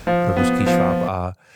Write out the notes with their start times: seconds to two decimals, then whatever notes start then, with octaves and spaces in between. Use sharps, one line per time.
0.07 F3
0.37 B3
0.66 F3